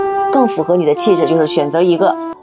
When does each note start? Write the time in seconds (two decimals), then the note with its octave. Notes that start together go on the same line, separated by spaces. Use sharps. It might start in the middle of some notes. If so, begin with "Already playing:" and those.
Already playing: G4
0.96 F4
1.98 E4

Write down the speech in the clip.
更符合你的气质，就是选择一个，